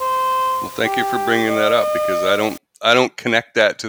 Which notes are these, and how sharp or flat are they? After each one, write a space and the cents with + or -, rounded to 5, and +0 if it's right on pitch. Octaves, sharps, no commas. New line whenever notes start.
C5 -15
G4 +5
D#5 -40